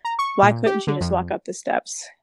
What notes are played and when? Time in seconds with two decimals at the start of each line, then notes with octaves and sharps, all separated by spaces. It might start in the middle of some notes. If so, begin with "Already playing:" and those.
0.05 A#5
0.19 C#6
0.43 A#2
0.66 G4
0.87 D3
1.01 F2